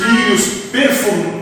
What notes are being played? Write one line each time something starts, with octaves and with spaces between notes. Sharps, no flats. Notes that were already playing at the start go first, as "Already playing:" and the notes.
C#4
A#4
F#4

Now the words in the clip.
lírios perfum,